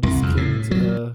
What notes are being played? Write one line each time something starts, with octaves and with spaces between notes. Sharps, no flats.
C2
E2
A2
F#3